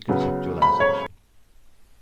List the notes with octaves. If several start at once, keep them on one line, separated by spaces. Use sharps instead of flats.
C#3 F#3 B3
B5
C#5